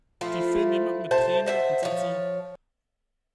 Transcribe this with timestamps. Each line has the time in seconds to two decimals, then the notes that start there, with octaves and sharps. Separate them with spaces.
0.21 F3 A3 E4 F4
1.11 C3 A3 C5 A5
1.46 B2 C5 E5
1.83 F3 C#5